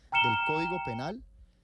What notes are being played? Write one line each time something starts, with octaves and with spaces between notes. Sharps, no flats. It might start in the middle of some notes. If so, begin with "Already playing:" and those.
G5 A#5 F6 C#7 E7 G7